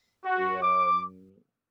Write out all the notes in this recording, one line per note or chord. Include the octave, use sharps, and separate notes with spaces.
F#4
D6